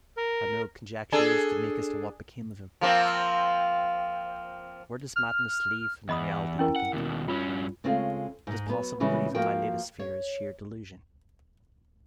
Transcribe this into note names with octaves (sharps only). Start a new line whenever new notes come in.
A#4
D4 G#4 A4
F3 A#3 C4
F6
E2 D#5 B5 D#6
C#4 E4 A#4
F#5
D#2 B2
G2 C#4 F4
C#3 G#3 A3 C4 C#4 F4
G#2 G#3
F#3 B3
C#3 E3 G3 G#3 C#4
F3 A#3 F#4 A#4 G5
C#5